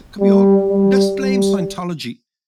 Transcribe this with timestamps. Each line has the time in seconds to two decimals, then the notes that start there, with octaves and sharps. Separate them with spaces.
0.20 G3
0.70 G3
1.19 G3